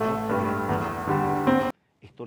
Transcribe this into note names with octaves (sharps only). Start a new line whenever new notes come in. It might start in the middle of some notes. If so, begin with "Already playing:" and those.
Already playing: A1 A3
G2 G3
E2
D3 G3
C4